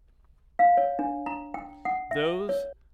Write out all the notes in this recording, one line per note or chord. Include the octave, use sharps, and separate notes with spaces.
F5
C#5
D4
A#5
G5
F#5
E5
C#5